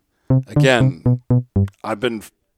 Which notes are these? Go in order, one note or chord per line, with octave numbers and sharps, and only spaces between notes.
C3
D3
C3
B2
B2
G2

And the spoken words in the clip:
again, I've been